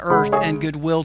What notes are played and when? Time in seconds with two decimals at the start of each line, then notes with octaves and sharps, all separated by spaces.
0.10 C#3 G#3 F#5 B5
0.32 G#4 C#5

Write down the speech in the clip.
earth and goodwill